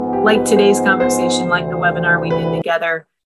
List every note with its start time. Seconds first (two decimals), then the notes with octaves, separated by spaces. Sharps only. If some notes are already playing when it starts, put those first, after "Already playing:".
Already playing: G#2 F3 G#3 B3
0.13 G4
0.34 B4
0.56 C5
1.00 C5
1.44 D2 C3 E3
2.30 B4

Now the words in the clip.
like today's conversation, like the webinar we did together,